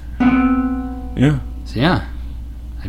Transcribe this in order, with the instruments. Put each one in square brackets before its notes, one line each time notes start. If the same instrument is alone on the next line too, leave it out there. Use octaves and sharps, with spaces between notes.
[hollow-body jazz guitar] B3 C4 F#5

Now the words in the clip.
Yeah, So yeah, I